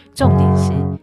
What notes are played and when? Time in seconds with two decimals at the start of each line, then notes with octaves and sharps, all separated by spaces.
0.19 F#2 C#3